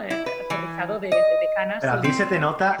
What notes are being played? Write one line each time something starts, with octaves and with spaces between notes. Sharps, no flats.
E4
B4
E3
D#5
C4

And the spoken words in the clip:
Eh, aterrizado de, de, canas. Pero a ti se te nota,